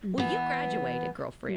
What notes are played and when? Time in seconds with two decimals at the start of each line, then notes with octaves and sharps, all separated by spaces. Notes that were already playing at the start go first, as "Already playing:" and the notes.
0.18 E3 B3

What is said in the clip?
Well, you graduated, girlfriend.